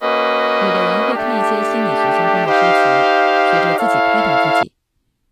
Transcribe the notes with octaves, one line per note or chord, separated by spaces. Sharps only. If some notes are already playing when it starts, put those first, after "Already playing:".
Already playing: A#3 C#4 F#4 B4 D#5
A3 D4 G4
D#4 G4 C5 F5
E4 A4 C#5 F5